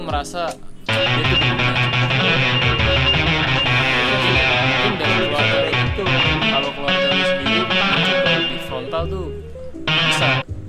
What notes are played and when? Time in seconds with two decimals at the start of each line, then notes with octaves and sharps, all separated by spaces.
0.89 A2
1.07 B2
1.25 C3
1.42 B2
1.59 B2
1.76 B2
1.93 B2
2.11 C3
2.21 F#3
2.28 E3
2.36 C3
2.45 B2
2.62 B2
2.80 A2
2.97 C3
3.15 D#3
3.27 E3
3.31 D#3
3.48 C3
3.66 B2
3.80 C3
3.94 B2
4.07 C3
4.22 B2
4.35 C3
4.50 B2
4.63 C3
4.76 B2
5.05 A2
5.39 A2
5.73 B2
6.08 C3
6.25 D#3
6.42 A3
6.88 F#3
7.12 F#3
7.46 A3
7.71 F#3
7.80 G3
7.97 E3
8.04 F#3
8.26 E3
9.88 D#3
9.97 E3
10.06 D#3
10.22 C3